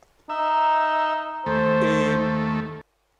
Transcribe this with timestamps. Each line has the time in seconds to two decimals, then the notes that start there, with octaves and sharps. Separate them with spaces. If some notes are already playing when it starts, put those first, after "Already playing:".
0.30 D#4 E5
1.46 D#2 A3 C5